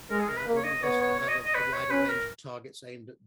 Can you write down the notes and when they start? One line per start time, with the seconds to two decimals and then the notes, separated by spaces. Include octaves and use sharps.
0.10 G#3 A#4
0.20 G#4
0.28 A#4
0.37 B4
0.46 A#3
0.57 C#5
0.64 D#5
0.82 B3 C#5
1.01 C#5
1.19 C#5
1.28 D#5
1.45 D#5
1.55 B4
1.73 C#5
1.91 C#4 B4
2.09 A#4